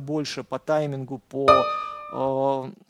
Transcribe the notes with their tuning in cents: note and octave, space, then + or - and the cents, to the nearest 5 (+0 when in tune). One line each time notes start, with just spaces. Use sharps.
D5 +25 D#6 +0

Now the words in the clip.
больше по таймингу, по а,